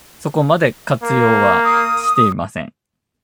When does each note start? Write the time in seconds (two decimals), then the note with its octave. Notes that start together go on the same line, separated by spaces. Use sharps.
1.02 A#3
1.65 D#6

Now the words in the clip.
そこまで活用はしていません。